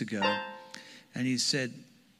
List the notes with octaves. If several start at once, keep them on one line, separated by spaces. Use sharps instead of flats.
C5 A5 A#5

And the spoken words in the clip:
ago, and he said,